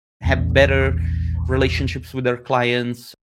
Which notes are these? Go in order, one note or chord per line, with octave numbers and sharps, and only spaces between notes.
A#1 E2 A3 C#4